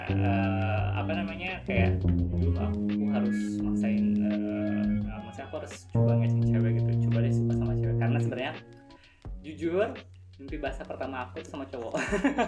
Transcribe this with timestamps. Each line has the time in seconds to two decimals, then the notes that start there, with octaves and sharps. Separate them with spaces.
0.09 G2
1.68 G2
1.77 F#2
2.04 F2
2.32 F2
2.60 G#2
5.95 A#2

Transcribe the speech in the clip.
eh, apa namanya kayak dulu aku harus maksain eh, maksudnya aku harus coba ngeceng cewek gitu. Coba deh suka sama cewek karena sebenarnya jujur mimpi bahasa pertama aku tuh sama cowok.